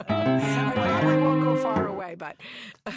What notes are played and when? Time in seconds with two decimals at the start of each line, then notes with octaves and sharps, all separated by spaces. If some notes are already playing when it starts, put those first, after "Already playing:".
0.09 G#2 E4
0.26 C3
0.42 C#3 G#3
0.76 G#2 C4
0.85 F#2
0.92 G#2
1.01 D#3
1.76 F#2